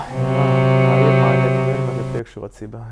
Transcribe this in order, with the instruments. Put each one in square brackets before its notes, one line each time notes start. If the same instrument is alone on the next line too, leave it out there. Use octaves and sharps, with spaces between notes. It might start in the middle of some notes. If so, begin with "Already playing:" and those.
[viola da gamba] C3 F#3